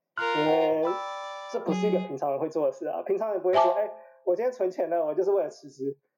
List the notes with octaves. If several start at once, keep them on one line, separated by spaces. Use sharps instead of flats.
F4 A#4 C6 F6 F#6
C5 F#5 G5
D5 G5 B5 E6
F#3 G#4
C5 E5 G#5 A5 D6